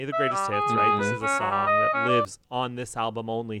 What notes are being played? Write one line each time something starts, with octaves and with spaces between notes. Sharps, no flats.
E5
G3
G#4
G#4
B4
C#4
F#3
G3
D#5
C#4
D5